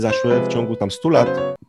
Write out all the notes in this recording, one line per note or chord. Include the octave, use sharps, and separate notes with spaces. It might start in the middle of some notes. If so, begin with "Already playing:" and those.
C5
C3 F3 G#3 B4
C#3 F#3 B3 B4
C5
C#5